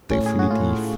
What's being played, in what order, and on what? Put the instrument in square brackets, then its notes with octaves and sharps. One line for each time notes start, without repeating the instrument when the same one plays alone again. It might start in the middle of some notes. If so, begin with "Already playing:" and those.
[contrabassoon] A2 [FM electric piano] C#4
[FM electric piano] G#4
F#4
[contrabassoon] A2 [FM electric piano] F4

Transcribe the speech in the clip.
definitiv